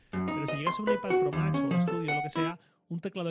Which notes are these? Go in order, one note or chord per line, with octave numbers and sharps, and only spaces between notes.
F#2
D#4
D#5
C6
B4
F#4
D#2
C#4
F3
A4
F#5
E4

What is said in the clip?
Pero si llegase un iPad Pro Max o Studio o lo que sea, un teclado